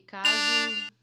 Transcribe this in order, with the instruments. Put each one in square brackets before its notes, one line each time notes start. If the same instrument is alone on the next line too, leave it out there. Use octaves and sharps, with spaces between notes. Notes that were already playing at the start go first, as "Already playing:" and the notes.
[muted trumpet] D4 [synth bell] F7